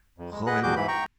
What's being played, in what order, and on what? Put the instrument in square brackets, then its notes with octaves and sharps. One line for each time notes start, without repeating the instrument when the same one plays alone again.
[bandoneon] F2
G#3
G#4 B4 D#5 F#5 F#6
E2 G3 F#4 G#4 D6 G6
G#2 E3 B5
G5 A#5 C#6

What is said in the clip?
和为贵